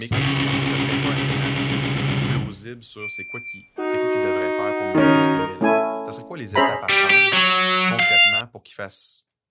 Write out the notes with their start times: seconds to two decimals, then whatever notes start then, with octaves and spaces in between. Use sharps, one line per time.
0.12 C2 C#3
2.99 D7
3.78 D#4 F#4
4.95 D#3 C#4 D#4 A#4
5.61 A3 C#4 E4 A4 G#5
6.55 C#4 G#4 C5 E5 A#5 B5
6.90 G3
7.10 G4
7.33 F#3
7.99 F5